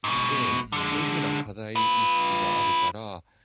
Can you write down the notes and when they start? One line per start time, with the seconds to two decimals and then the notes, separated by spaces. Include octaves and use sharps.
0.04 G#2 B2
0.72 D3 G#3
1.75 F4 B4